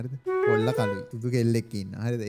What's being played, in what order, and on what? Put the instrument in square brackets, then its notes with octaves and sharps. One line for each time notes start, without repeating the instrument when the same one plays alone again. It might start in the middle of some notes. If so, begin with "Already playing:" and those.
[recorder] F#4
G#4
A4
A4
B4